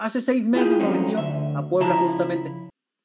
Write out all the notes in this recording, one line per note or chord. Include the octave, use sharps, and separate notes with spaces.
E4 F4 G#4 G5
F3 F#3 A3 C4 C#4 D#4
D2 E5
C#3 F3 E4 A5 A#5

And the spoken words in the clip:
Hace seis meses lo vendió a Puebla, justamente.